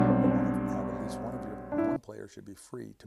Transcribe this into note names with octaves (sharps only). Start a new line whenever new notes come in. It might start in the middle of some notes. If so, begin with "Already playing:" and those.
Already playing: B1 B2 G3 D4
C4
C4
D4
D4
E4